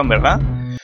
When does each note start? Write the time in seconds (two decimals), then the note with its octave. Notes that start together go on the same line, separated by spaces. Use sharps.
0.04 C#3
0.15 D#3
0.27 C#3
0.40 B2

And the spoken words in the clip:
en verdad.